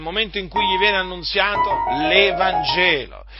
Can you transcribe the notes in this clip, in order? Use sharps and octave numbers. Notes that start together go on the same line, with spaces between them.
A#5
B5
A#5
F#5
D#5
C#5
F5
F#5
G#5
A#5